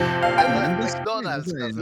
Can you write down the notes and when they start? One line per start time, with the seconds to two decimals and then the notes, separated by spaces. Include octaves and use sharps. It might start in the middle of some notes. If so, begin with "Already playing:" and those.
Already playing: F2 C3 F3
0.22 F5
0.38 G5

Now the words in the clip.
איזה מקדונלדס כזה.